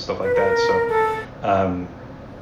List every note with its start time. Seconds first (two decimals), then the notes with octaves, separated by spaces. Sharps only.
0.23 B4
0.34 A#4
0.89 A4